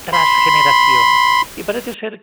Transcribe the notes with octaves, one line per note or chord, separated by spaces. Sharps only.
B5 C6